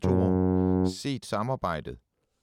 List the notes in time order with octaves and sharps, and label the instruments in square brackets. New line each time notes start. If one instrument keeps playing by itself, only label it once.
[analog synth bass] F#2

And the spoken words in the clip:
to år, set samarbejdet,